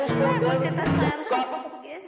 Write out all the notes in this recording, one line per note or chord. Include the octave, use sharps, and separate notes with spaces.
A#2 D3 E3
G2 D#3 F3 C#4